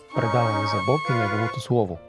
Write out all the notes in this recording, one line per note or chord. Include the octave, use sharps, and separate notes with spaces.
C#4 D#4 C#6
F4 B4 F5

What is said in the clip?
Предаване за Бог и Неговото Слово.